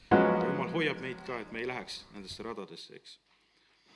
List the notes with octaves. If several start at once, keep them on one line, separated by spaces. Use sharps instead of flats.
F3 F#3 G#3 B3 C#4 F#4